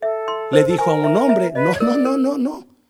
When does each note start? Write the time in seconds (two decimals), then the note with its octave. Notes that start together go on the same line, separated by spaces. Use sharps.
0.02 A4 E5
0.28 C6
0.53 C5
0.69 A4
0.79 A#4 G#5
1.04 E5
1.29 E5
1.55 B4 D#5
1.75 C#5
1.80 A#4 D5
2.05 A#4